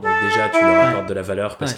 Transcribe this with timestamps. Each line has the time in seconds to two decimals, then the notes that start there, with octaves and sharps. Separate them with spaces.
0.04 A4
0.52 E4